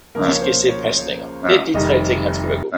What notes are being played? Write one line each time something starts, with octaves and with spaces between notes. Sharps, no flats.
C#2 C#3 F3 A#3 A#4
C#5
C5
C#5
F1 F2 D#3 G3 D#5